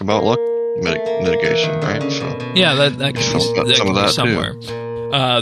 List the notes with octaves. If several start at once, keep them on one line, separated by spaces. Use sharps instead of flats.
A#3
A3
A#3
A#3
E3
D#3
D3
C#3
B2
B2
A#2
A#2